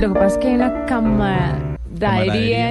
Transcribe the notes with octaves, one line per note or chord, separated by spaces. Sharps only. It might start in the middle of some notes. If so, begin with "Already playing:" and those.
Already playing: A#3 D4
A#3 D5
D4
E5
D4
C3
D2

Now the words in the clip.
Lo que pasa es que hay una camaradería Camaradería.